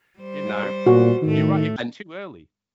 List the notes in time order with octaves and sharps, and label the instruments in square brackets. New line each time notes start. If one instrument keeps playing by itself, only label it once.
[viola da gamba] G3 C5
[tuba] A#2 [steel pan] F#4
[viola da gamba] A2 A3 [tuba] D#3